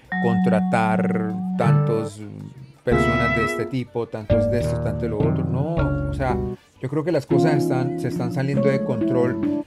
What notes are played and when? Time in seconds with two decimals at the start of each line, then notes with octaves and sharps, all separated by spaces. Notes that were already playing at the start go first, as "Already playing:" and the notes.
0.12 F#3
1.61 D3 G3 A4
2.92 D2 C3 A#3 B3 F4 G#4 E5
4.30 F1 G#2 A#3 D5
4.60 D#2 A#2
5.20 F#2 C3 D#3 F3
5.77 F#1 C#2 C#3 D4 C#5 F6
6.30 B2 G3 F#4
7.30 E3 B3 C#4 F4
7.56 D#4
8.12 F3 D4
8.54 G#3 A3 C#5
9.01 E4
9.43 D4 E4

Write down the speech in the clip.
contratar tantos personas de este tipo, tantos de estos, tanto de lo otro. No, o sea, yo creo que las cosas están, se están saliendo de control uh -huh.